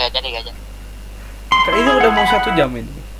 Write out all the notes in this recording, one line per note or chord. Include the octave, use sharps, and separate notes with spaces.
C6
E4
G#4
F#5
B5
F#5
E4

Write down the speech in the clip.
Gak jadi gak jadi. Kan ini udah mau satu jam ini.